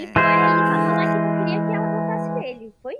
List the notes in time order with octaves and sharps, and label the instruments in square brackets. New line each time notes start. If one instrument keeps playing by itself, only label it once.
[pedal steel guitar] E3 G#3 C5